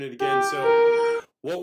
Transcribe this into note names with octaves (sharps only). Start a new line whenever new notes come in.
G4
A#4